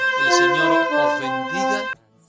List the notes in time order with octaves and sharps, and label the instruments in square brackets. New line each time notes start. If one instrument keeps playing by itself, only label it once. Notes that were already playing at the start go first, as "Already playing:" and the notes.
Already playing: [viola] C5
[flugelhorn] F4
E4
D4
[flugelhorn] C4 [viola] C5
[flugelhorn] C4